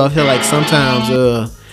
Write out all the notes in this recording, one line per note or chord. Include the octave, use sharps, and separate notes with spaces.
A2 C#3
A3 A5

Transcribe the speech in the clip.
I feel like sometimes uh